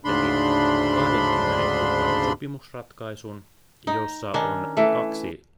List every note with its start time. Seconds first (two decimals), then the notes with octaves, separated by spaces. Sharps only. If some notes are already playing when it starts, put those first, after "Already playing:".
0.05 D2 G#2 C#3 D4 B5 C6
3.87 D#4
4.34 D#3 C#4 D4
4.77 E3 A3